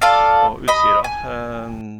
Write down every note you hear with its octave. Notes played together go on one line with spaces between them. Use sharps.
F4 A4 D5 F5
D#5 B5
G#5